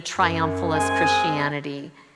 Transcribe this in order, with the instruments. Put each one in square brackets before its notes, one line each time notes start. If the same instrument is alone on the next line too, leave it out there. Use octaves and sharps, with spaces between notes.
[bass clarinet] F#2
[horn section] G#3 C4 G#5